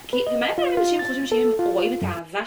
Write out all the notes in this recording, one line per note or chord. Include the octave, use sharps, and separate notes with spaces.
B4
D#5
F4
F4
A6
A4
F4
F#2